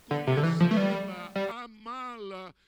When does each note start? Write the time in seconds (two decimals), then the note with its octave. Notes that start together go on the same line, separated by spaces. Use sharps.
0.11 D3
0.27 C3
0.37 D3
0.43 E3
0.60 F3
0.71 A3
0.77 G3
1.36 G3